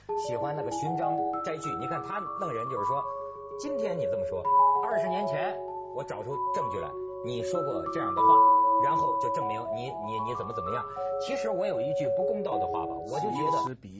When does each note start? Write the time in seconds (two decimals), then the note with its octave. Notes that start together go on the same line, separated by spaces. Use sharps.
0.09 G#4 A5
0.25 D5
0.41 E4
0.56 G#4
0.71 E4 G#5
0.87 E4 F#5
1.02 D5 F#5
1.18 G#4 F#5
1.33 E4 E6
1.49 E4
1.64 G#4 E6
1.80 E4 E6
1.95 G#4 D6
2.11 E4 D6
2.26 D5 C#6
2.42 G#4 D6
2.58 G#4 D6
2.67 C#6
2.73 G#4 B5
2.85 G#4 C#6
3.04 C#5
3.20 G#4
3.36 G#4
3.51 G#4
3.67 C#5
3.82 G#4
3.97 C#5
4.12 C#5
4.29 G#4
4.44 G#4 B5
4.59 G#4 G#5
4.75 G#4 F#5
4.91 G#4 E5
5.06 F#4 G#5
5.22 C#5
5.38 F#4
5.53 F#4
5.68 C#5 A5
5.84 F#4
6.00 F#4
6.14 F#4
6.30 F#4 B5
6.46 C#5
6.61 C#5 C#6
6.77 F#4
6.92 F#4
7.08 C#5
7.24 F#4
7.39 C#5
7.55 E4 E6
7.71 E4
7.86 E4 D6
8.02 E4
8.17 A4 B5
8.33 C#5
8.48 E4
8.63 C#5
8.79 E4
8.95 E4
9.10 C#5
9.26 C#5
9.41 C#5 F#5
9.57 E4
9.65 E5
9.72 C#5 F#5
9.88 E4 G#5
10.03 C#5 B5
10.19 G#4 C#6
10.34 G#4 D6
10.50 C#5 D6
10.66 G#4 E6
10.81 G#4
10.96 C#5 F#5
11.12 G#4
11.28 C#5
11.44 C#5
11.59 C#5
11.74 C#5
11.89 C#5
12.06 C#5
12.22 G#4
12.37 G#4
12.52 E4 F#5
12.68 G#4
12.83 D5
12.99 E4
13.14 E4 G#5
13.30 E4
13.35 B5
13.46 G#4